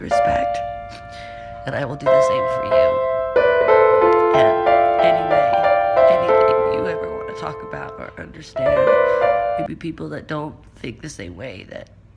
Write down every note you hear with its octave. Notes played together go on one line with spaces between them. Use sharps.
D5 F5
C5 E5
C5 E5
B4 D5
B4
A4 C5
B4
F4 A4
E5 G5
D5 F5
E5 G5
D5 F5
G5
D5 F5
C5 E5
A4 C5
E5
D5
C5
B4 D5
D5 F5